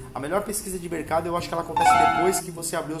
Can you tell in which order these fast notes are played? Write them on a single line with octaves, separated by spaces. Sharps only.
A5 G#5 F#5 E6 F5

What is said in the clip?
A melhor pesquisa de mercado, eu acho que ela acontece depois que você abriu a